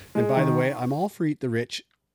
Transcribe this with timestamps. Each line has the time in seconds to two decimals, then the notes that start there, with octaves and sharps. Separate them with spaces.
0.15 G#3
0.37 D#3